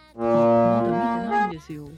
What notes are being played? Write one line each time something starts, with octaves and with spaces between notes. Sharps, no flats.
A#2
A#3
G#4